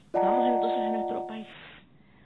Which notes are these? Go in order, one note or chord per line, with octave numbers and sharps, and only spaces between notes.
F4 D5 D#5 F#5 A5 A#5